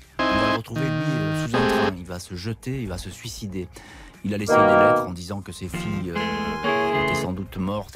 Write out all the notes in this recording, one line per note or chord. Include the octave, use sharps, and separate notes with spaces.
C4 D#4 E4 G#5 C6
D#3
G#3 A3 C4 G4 G#4
B2 D#3 A#3
D#2 F3
G#3 A3 G#5 C6
A#3 E4 G#4 C#5
C#3 E3 A3 C6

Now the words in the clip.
on va le retrouver lui euh, sous un train. Il va se jeter, il va se suicider. Il a laissé des lettres en disant que ses filles euh, étaient sans doute mortes,